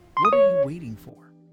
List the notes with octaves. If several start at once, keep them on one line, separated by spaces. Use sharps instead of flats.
C6
D#6
C#5